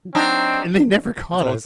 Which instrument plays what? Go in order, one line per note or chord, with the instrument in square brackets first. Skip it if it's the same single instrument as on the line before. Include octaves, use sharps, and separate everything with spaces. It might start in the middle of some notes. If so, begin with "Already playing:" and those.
[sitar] F#3 D4 D#4 [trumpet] C4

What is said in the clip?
And they never caught it us.